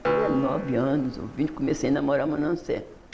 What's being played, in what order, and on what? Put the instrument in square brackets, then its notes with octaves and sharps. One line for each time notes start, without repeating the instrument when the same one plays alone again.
[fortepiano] D2 [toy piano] F4 B4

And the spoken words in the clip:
19 anos ou 20 comecei a namorar Manassé.